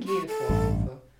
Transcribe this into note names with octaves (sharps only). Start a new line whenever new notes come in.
C#6
A4
A1 G2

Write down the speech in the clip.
Gel-Vorstufe.